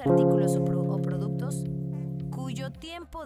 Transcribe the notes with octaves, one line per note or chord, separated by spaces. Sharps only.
C#3 F3